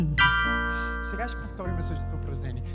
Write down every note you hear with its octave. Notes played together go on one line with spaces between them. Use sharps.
B5 D6 F6 G6 B6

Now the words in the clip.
Сега ще повторим същото упражнение.